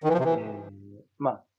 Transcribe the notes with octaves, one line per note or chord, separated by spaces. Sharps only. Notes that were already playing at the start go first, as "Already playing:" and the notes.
D#3
E3
F3
C3
E3